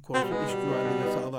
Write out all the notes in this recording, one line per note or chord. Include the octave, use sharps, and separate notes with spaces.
B2 C4
G3
G#3 B3 D#4
B2 G3
B3 D#4
B2
B3 D#4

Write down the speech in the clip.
korusun iş güvenliği ve sağlığı